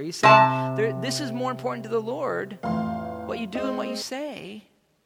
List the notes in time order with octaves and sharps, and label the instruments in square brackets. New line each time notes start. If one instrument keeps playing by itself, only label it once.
[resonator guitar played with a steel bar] C3 A5
[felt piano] A1 F2 [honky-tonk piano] F5 C6
[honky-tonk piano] G#3 C4 [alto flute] C5 [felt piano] D#5